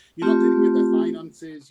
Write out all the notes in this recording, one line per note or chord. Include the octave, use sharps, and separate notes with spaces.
A3 C4 F4 G4